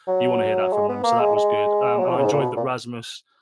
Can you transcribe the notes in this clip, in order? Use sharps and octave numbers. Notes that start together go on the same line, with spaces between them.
F#3
G#3
B3
A#3
G#3
G#3
F#3
F3
C#3
G#2
A#2
B2
A#2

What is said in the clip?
you want to hear that from them. So that was good. Um, and I enjoyed that Rasmus.